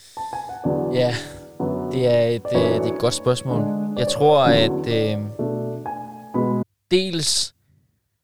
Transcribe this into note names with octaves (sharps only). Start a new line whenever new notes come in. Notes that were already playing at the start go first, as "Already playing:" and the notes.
A5
G#5
F#5
E2 D3 F#3 D5
F#2 D3 F#3 B3
D5
F#2 E3 A3 D4 C#5
D3 G#3 D4
D5
C#5
B4
C#5
E2 D3 F#3 C#4
D5
B2 A3 D4
G#5
B2 G#3 B3 B5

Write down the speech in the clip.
Ja, det er et, øh, det er et godt spørgsmål. Jeg tror, at øh, dels